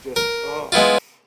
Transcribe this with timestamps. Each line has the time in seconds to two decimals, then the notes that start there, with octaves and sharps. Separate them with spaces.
0.16 A#4
0.72 G#3 B3 E4 F4